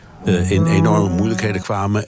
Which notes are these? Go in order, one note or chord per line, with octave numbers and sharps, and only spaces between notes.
F#2
E3
F#3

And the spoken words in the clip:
uh, in enorme moeilijkheden kwamen.